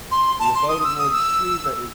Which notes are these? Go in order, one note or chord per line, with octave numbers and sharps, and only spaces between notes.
C6
A5
C6
D#6
E6
D#6
E6